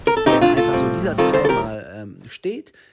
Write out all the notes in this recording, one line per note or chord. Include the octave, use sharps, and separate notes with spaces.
A#4
A4
A#2 A3 C4 D#4 G4
D4 F4
F4 A4
A2 G3 C4
D#3 G3 C4 F4 A4
A4 C5
A4
G4 A#4